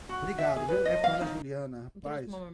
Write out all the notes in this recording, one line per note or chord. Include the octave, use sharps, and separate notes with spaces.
F#4
E5
G#4
B4
D#5
F5
D#4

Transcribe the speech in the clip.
Obrigado, viu? É fã né? da Juliana, rapaz.